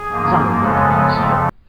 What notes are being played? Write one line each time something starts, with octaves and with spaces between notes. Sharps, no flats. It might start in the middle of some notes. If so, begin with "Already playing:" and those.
Already playing: G#4
G#2 F3 A#3
F#2 C#3 F3 G#3 B3 A4
F2 C#3 F3 A3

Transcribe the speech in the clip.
让我们感到饥饿。